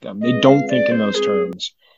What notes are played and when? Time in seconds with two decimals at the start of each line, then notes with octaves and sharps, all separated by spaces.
0.21 G#3 C4 F4 G#4 B4 D#5
0.45 F5
0.68 D5
0.91 C5
1.14 G#4